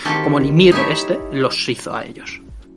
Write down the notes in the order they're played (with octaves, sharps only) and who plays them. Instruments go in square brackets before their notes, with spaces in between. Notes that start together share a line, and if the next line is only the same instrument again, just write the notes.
[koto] D#3 A#3 C4 F#4 G4 A4
D#4 E4 G4 A4 C#5 E5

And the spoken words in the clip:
como el Ymir este los hizo a ellos.